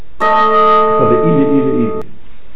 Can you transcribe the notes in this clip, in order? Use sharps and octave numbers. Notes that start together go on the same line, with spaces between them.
A3 D#5